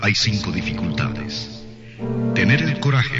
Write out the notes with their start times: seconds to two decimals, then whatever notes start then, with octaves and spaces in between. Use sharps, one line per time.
0.22 D2 A#2
2.00 B2 G3 A3 A#3